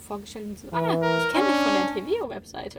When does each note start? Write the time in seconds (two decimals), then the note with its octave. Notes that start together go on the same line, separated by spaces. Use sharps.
0.73 E3
1.02 A#4
1.34 C#4 D4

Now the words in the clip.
vorgestellt und so, ah, ich kenne dich von der TVO-Webseite.